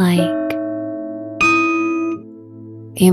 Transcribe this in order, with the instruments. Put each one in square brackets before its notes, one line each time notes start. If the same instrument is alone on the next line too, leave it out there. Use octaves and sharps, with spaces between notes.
[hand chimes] D#4 C#5 E5
[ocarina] E4 [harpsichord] D#6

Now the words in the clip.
like. You